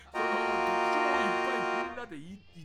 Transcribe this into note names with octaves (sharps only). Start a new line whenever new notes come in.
A#3 F4 F#4 D#5 G5 A#5